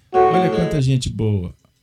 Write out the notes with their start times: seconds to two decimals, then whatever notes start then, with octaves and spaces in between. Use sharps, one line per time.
0.14 A2 F#4
0.34 A2
0.53 G#3